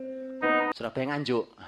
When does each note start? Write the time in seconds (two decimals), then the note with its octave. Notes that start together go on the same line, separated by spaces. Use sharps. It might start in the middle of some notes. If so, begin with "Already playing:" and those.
Already playing: C4
0.42 B3 D#4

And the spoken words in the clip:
Surabaya Nganjuk.